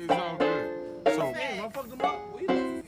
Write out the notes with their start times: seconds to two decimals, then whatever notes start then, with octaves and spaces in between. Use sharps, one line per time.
0.09 F3 C5 F5 G5 B5
0.40 D4 F4 G#4 A4 C5
1.06 D#4 A4 A#4 C#5 F5
1.20 E5
2.00 G#4 F#5
2.48 C4 E4 F#4 C5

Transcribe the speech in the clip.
It's all good. So, Damn, I fucked him up. We love you.